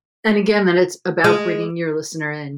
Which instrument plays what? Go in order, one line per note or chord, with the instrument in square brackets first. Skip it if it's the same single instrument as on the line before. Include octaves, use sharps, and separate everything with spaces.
[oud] G#3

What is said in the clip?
And again, that it's about bringing your listener in.